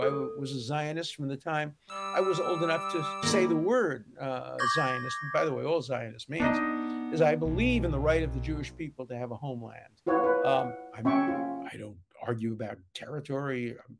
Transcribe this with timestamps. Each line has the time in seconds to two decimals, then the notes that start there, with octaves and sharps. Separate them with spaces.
0.02 A4
1.90 G3 E6
3.23 A#3 E4
4.59 C#6 D6 G6 G#6 A#6
6.40 B3 D4 D#4 D#5
7.45 B1
10.06 E4 F4 B4 C#5 F#5
10.24 B4
10.51 F#5
11.05 C#4 E5 G5 C#6
11.28 F4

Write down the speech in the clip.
I was a Zionist from the time I was old enough to say the word uh, Zionist. And by the way, all Zionist means is I believe in the right of the Jewish people to have a homeland. Um, I'm I don't argue about territory.